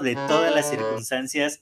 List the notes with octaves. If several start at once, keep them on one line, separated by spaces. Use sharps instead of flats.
C#3
A3
D4
D3
A2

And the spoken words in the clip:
de todas las circunstancias